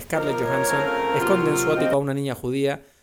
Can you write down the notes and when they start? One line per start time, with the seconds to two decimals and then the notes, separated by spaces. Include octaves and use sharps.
0.13 F3 A#3 D#4 A#4 D#5
0.40 C#5
0.67 C#3 A3 C4 F4 A#4
1.20 C3 F#3 A#3 F4
1.75 F3 C4 D#5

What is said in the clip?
Scarlett Johansson, esconde en su ático a una niña judía